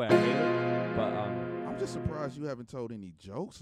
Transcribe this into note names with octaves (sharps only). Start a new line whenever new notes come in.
B2 F3 G#3 F4